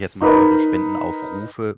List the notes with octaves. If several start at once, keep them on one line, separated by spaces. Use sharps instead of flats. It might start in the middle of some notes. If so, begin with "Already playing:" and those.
D#4 A#4 B4 B5